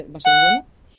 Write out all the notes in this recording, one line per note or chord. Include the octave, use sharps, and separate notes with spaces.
F#5